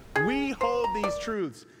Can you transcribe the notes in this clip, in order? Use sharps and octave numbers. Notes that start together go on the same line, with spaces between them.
G#4
C5
A#5
D5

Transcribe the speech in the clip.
We hold these truths